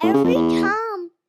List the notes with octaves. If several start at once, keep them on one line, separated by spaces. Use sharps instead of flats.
A2
C#3
F2
E2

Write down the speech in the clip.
Every time